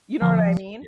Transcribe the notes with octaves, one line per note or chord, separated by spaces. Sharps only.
D3 F3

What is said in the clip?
You know what I mean?